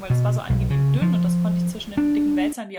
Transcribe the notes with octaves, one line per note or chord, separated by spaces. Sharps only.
B2
B1
C#3
F3
D4